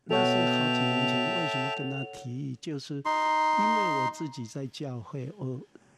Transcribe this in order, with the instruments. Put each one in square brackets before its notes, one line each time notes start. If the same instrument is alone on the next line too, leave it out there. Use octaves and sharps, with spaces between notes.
[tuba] B2 [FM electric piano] A4 C#5 F#5 [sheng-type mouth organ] E5 G5 A5 [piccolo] F7
[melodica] D#4 C6